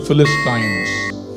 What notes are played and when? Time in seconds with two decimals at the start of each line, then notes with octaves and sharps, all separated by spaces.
0.25 C#6 A#6 C7
0.61 B6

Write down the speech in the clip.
Philistines.